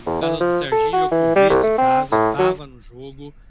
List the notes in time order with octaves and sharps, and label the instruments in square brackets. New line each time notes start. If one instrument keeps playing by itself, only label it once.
[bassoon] E2
E3
F3
A4
F#4
E3
G3
C2
A3
C4
A2
F#3